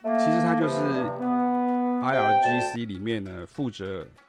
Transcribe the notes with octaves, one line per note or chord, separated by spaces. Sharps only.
A3 A#3
C3 E3 F3
G2 C3
B3
C3 G5
D2 G5 A5